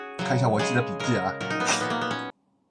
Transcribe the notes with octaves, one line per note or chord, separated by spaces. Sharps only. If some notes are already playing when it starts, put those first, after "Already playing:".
Already playing: C#4 F#4 G#4
C#3 F#3
C#3 G#3 G#4
C#3 G#3 A#4
A#2 F#3 A#4
D#4
B3
A#3
A#2 F#3 B3
A#3
B3
C#4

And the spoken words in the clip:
看一下我记的笔记啊，